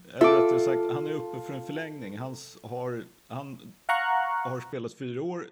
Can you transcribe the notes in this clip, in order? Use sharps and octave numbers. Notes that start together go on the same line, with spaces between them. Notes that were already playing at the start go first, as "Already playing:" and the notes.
F4 A4 E5 D6
F5 F#5 A#5 C#6 F#6